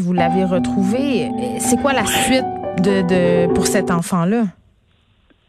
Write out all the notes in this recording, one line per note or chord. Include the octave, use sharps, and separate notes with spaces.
E2 G5
B2
B2
A3
E2 G5
G5
F#3
G5
F#3 F#5
D5
E2
B4
C#3 G4
A4
G4
B3 F#4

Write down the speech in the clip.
Vous l'avez retrouvée. C'est quoi la suite de, de pour cet enfant-là?